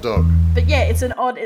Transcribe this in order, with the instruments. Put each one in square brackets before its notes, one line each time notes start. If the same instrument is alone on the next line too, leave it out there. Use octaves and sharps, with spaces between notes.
[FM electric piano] E2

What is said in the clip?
dog. But yeah, it's an odd.